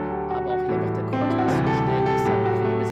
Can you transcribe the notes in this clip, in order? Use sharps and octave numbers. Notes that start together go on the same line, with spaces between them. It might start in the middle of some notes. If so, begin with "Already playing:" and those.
Already playing: D2 D3 F#3 A4
G4
F#4
F#4
A2 E3 G3
C4
D4
E4
F#4
D2 C3 E3 G3 G4
A4
G4
G4
A4
A2 F#3 G4
F#4
A3